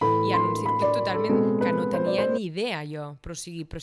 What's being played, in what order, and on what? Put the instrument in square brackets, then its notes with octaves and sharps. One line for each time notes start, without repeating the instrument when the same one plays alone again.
[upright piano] A2 E3 A3 B5
C6
B5
D5
A4
B2 G#3 C4 A4
B4
C5
D5
C5